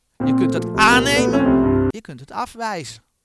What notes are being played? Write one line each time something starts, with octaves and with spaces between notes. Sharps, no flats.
A#2 C4
A3
F3
C2
A#2 A#3
A3
B3
F3
C#4
C4
C2
G2